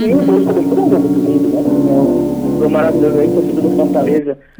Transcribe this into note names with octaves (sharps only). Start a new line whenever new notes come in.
F#2 D3 F#3 C#4
F#2 D3 F#3 C#4
F#2 D3 F#3 C#4
F#2 D3 F#3 C#4
C#2 C#3 F3 B3 D4
C#2 C#3 F3 B3 D4
C#2 C#3 F3 B3 D4
C#2 C#3 F3 B3 D4
F#2 D3 F3 B3 F4
F#2 D3 F3 B3 F4
D3 F3 B3 F4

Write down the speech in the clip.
E o gol de cobertura é um gol muito lindo, né? É um, um gol maravilhoso aí, torcida do Fortaleza,